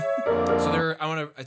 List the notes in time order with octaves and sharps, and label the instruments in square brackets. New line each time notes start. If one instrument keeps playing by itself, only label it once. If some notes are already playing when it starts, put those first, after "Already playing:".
Already playing: [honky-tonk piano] C#5 E5
[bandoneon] F2 D3 F3 A#3 [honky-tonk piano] A#4 D5
[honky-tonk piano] A#4 D5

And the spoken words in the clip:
So there, I want to.